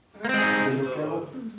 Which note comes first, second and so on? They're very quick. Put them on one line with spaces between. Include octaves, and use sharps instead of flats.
A#3 C4 G#3 G#4 D#4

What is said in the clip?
de lo que hago.